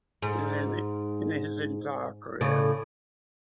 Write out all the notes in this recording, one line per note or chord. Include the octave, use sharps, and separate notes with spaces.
G#2
A2 C#3 D5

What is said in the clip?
in, in his entire career.